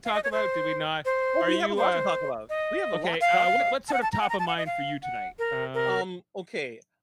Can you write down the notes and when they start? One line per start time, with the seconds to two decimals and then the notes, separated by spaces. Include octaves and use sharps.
0.05 F5
0.14 D#5
0.24 C#5
0.32 C5
1.05 C5
1.77 C5
2.49 D#5
3.21 F5
3.89 A5
3.93 F#5
4.02 A5
4.12 A#5
4.21 F#5
4.30 A#5
4.39 A5
4.48 F#5
4.57 D#5
4.66 F5
5.03 F#5
5.39 A#4
5.74 A#4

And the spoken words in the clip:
talk about? Did we not? Well, Are we have you, a lot uh, to talk about. We have a okay, lot to talk uh, what. What's sort of top of mind for you tonight? Um, um okay.